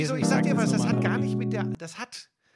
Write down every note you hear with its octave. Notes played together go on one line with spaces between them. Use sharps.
E3 G3 A#3 D4
B2 G#3 C#4 F#4